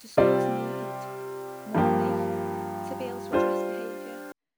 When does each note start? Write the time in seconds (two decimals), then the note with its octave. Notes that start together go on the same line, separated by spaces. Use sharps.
0.17 C3 G3 C4 F4 D5
1.75 G2 F3 A#3 G4
3.32 G3 D4 F4 C5